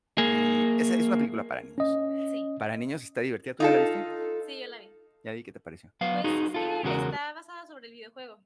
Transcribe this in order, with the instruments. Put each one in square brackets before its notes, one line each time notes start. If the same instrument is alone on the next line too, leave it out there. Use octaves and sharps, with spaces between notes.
[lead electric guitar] A#3 G#4
[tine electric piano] C#4 D#5
[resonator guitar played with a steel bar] D#4 F4 A4
[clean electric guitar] F#3 B3 F5
D#4 F#4 G#4
F4 A4
E2 C#3 G#3 F#4 A#4